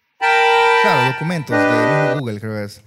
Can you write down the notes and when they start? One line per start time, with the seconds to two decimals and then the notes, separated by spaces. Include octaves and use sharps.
0.22 A#4 G5 A5 B5
1.51 D4 G4 B4 D#5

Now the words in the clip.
Claro, documentos de mismo Google, creo que es.